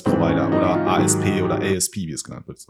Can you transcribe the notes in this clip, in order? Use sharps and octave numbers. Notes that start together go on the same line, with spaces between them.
G#2 E3 C4
C#4
D#4
E4
F4
G4
G#2 D#3 F#3
G4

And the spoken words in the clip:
Provider oder ASP oder ASP, wie es genannt wird.